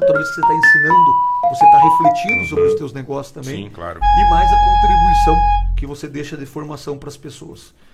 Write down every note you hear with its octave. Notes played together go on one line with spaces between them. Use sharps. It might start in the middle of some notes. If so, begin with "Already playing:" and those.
C#5
F6
A#5
A6
B5
F5
G#5
B5
F5
D7
A4
F1 G#5